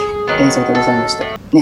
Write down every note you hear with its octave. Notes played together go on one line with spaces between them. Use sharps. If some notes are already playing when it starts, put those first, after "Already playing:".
Already playing: G#4
D#3 F#3 B3
A4
A2